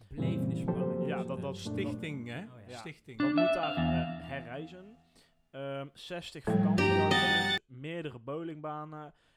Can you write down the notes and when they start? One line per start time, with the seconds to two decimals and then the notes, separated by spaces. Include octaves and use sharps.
0.17 F#2 A#2 C#3 E3 G3 C4
0.68 F3 F#3 A#3 G4 A4 C5
1.31 G2
1.65 F#2 A#2 A3 D4
3.20 D4
3.38 E5
3.63 F5
3.77 E2
6.47 A2 F3 G3
6.78 G2 G4 A#5
7.11 D#5 F#5 A6